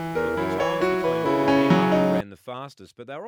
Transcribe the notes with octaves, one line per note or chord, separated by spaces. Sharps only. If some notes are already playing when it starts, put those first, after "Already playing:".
Already playing: E3
E2 A#4
F#2 E4
E3 C#5
F#3 F#4
E3 B4
C#3 E4
C#4
F#3
D#4